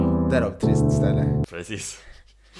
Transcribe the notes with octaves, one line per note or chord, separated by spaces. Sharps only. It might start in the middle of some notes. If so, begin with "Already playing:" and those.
Already playing: E2 E3 G3 C4
E1 D2 D3 A3 E4